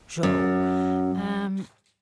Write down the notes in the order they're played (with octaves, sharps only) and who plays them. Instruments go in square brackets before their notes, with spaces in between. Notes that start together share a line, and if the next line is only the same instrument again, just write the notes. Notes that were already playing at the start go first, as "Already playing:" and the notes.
[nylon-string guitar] F#2